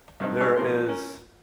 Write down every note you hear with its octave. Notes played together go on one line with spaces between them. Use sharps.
C2 G2 C4 D#4
G#2 G#3 G#4 D5 C#6 E6
F2 A2 A#4 C6
C#4 A#4